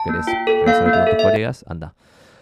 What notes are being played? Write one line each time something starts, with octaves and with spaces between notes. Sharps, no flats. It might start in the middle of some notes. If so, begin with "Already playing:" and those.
Already playing: A5
A#3
F4 G5
A4
A#3 F5
A#3
E5
A4
E5